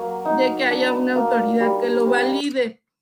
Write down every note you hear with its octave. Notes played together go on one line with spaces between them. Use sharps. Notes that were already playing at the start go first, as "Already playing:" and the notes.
Already playing: F#3 A#3
D#4
D4
A#3
G3
C4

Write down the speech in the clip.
de que haya una autoridad que lo valide.